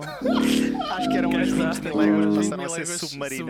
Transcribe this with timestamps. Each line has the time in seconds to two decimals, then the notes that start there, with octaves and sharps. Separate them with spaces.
0.21 D1
0.98 G#1
1.94 G#2